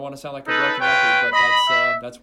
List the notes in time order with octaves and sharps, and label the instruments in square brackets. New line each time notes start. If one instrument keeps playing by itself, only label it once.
[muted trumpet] D#4 [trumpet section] A4 B4
[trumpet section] F4 C#5 G5 [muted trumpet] B4
[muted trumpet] D#5 [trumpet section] B5
[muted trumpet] E5